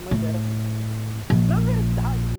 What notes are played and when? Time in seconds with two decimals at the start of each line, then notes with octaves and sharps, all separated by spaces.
0.11 A2
1.30 A#1